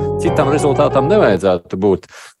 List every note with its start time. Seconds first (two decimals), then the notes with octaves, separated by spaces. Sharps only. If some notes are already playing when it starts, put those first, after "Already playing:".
Already playing: F#1 F#2 D3 G#4 G#5
0.26 B1 B2 G3 C4 G4 G5
0.42 F#4 F#5
0.58 F#4 F#5
0.75 G4 G5
0.90 G#4 G#5